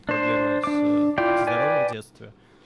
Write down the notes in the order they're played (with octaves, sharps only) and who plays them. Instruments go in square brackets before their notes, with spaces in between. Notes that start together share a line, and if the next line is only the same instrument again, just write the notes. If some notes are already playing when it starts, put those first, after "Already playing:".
[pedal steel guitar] D4 C5
D4 D6
E4 F4 D5 G5
B4 D5 G5 G#5